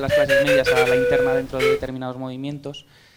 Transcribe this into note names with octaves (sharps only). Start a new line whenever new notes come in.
D5
C#5
C5
B4
A#4
B4
A4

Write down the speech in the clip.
las clases medias a la interna dentro de determinados movimientos,